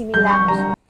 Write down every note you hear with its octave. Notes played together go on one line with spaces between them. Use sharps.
G3 G6
C#6
G3 A#5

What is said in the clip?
y milagros.